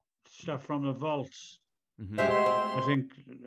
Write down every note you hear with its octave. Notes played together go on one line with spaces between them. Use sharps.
G#3 F#4 G4 C5 E5
C6
C4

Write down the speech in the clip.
stuff from the vaults. hmm I think